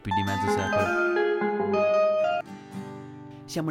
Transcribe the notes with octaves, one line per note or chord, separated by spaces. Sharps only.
A5
G#3
G6
D#5
F4
G#4
G#3
G2
D#5
D#5
F5